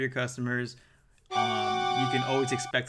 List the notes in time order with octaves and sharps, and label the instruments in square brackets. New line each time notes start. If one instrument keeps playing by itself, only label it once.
[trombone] F#4 [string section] F#5 G5 D6